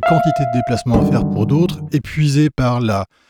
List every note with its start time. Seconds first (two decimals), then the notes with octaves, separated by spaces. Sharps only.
0.03 E5 F5
0.94 F#2 D3 D#3 G3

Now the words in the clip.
quantités de déplacements à faire pour d'autres, épuisés par la,